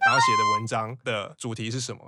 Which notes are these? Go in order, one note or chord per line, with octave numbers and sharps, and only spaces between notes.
G5
E6
F6
A#5
C6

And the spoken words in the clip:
然后写的文章的主题是什么？